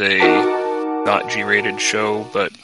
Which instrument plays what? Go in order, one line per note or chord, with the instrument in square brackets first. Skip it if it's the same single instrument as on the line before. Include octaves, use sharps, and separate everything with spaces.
[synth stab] D#4 F#4 A#4 F#5 A5 D6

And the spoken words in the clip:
a not G-rated show, but